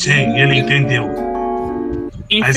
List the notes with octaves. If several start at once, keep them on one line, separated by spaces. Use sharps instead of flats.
D4 C#5 F5
F4 G#4
A3
D4 G#4
A3 D5 F#5
C#4 F#4 A4
B3 F5 G#5
F#4 A4 A5 C#6
B3
D4 F4 A4
C#4